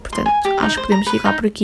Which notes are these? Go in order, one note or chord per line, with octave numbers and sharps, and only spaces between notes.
C6
G#5
G4
D#4
C5
A#5
B4
D#4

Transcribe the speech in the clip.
Portanto, acho que podemos ficar por aqui.